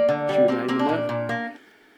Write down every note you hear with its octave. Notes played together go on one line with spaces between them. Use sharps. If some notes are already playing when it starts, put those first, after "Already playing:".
Already playing: A#3 D5
D3
G3
A#3 C4
A#3 C4
D4
A#2
A#2
A#3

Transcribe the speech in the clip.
sykehjemmet der.